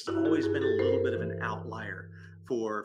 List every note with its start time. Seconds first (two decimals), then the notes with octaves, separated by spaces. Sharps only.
0.07 G2 E4 F#4
0.25 F#4 G#4
0.43 G2 F#4 G#4
0.61 G4 A4
0.79 G2 A#4 C5
1.16 E3